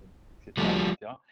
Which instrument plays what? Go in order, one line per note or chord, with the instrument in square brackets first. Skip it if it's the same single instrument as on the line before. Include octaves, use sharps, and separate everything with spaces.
[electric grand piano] D2 A3 A#3 [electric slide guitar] F3 G3